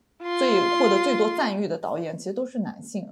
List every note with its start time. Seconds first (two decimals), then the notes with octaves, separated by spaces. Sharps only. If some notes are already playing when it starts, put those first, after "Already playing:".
0.23 F4 C6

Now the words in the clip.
最获得最多赞誉的导演，其实都是男性。